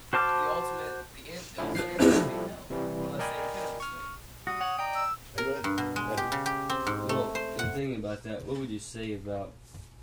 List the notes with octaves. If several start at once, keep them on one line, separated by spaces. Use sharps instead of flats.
F#4 C5 A5 D6 F6
A2 D3 F3 C#4 E4
F3 C7
F3 G3 E4 G4 A4
C3 E3 G3
A#4 D5 D#5 G5 G#5 B5
C#6 F6
G3 F#4 D#6
C#5 F#5
D5 D#5 G5 A#5
E6
A#4
G2
B2
G#3
G4
C#3
G4
C4
G#2
A3
C5
F#5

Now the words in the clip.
the ultimate, the end, the ultimate end will be hell, unless they repent of this thing. Amen. Andrew. Well, in thinking about that, what would you say about